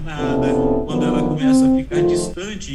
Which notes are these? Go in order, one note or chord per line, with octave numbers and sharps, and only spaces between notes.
F2 C3 B3 C#4 E4 A4
D3 D#3 F3 F#3 B3
C4
D#3 F3 A3 F4